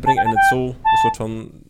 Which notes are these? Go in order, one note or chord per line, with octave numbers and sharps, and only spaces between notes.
A5
G5
A5
G5
A5